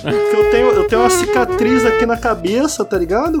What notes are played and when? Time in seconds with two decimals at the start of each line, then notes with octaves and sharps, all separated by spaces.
0.09 G#4
0.94 F#4
1.15 F4
1.26 G#4
1.36 F#4
1.47 F#4
1.58 G#4
1.68 A4